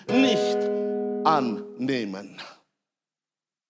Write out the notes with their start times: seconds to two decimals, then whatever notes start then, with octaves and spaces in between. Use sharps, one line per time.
0.09 G#3 B3